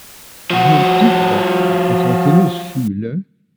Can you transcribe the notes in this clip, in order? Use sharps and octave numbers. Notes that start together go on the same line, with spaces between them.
F3 F#4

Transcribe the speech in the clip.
Sie sind Antworten unserer Sinnesfühle